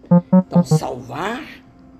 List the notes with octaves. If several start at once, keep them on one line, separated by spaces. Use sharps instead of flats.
F3
F#3
F3
D#3